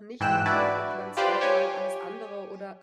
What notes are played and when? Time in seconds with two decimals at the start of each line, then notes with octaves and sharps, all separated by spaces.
0.20 G#2 E3 G5 E6 F#6 E7
0.46 D4 E4 F#4 B4 D5
1.17 F4 G4 B4 C5 D5
1.41 G4 C#5 G#5